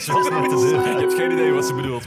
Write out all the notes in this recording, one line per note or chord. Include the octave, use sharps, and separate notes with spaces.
F#3 B5
C4 C6
F#3 C6
E4 F#5
F#3
C4
F#3
E4